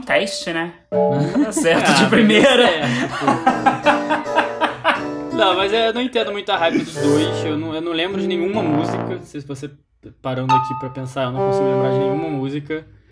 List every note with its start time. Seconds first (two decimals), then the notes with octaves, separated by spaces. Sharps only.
0.08 D5
0.92 F#3 A4 D5 E5 G#5
3.25 E3
3.47 B1 A#2 C#3 F3 A3 F4
3.83 F#3 G#3 A#3 B3 D4 A#4
4.25 A#2 C#3 A3 B3 G#4 D#6
4.95 D2 B2 A3 A5
5.30 E4
6.95 A2 D3 D#4 G4 B4
8.11 E3 G3
8.54 A#1 F4
10.49 A5 D#6
11.36 G3 G4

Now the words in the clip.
teste, né? Nunca dá certo de ah, primeira. não, mas eu não entendo muito a hype dos dois. Eu não, eu não lembro de nenhuma música. Se você parando aqui para pensar, eu não consigo lembrar de nenhuma música.